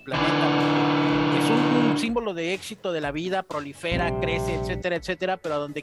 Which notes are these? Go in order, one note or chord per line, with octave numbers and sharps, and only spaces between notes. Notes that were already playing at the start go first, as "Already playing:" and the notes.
D3 E3
A#1 C3 G3 C4